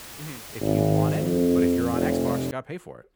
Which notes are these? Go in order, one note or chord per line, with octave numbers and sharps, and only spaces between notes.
G#1
F2
F1